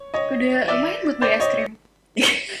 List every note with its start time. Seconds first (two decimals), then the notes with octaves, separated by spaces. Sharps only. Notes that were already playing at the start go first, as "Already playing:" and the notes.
Already playing: C#5
0.14 C#5 D#5
0.68 D5 E5
1.22 C5 D5
1.40 C#5 D#5